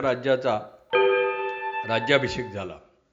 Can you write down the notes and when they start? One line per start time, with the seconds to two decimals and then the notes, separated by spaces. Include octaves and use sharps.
0.93 G4 B4 A5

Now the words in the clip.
राज्याचा राज्याभिषेक झाला